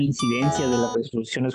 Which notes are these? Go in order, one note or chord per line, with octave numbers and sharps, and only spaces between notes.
D6
E2
B3
B3